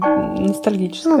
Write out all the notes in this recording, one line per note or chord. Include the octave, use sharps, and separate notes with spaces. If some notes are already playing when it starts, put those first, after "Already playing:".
D#4 C5 D5 G5 A5 C#6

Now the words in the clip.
ностальгическая. Ну